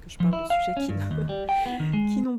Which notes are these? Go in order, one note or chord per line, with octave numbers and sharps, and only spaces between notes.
F3
E4
F5
C#4
G2
D#2
G3
G5
B3
D#3
G#3